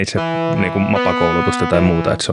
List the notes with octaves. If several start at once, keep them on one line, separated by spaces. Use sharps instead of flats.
E3
E3
B3
E3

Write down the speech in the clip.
itse niin kuin mapakoulutusta tai muuta, että se